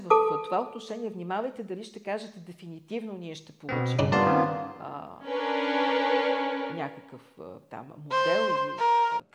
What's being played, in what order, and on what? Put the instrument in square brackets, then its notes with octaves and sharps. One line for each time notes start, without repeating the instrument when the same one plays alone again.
[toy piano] A4 A5 D6
[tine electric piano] B2 B3 C4
[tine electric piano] G2 [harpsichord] C#3 D4 D#4
[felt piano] G2 [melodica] A#3 B3 F4 [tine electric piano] D5 A5 C6
[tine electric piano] D#3 [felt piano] C4 C#4
[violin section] C#4 D4 A#4 B4
[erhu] C5
A#4